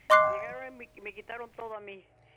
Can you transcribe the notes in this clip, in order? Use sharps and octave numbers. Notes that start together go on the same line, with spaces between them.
D#5 C6 D6 F#6 C7